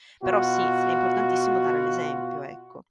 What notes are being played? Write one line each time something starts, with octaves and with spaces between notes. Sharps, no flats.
B2 F4 F#4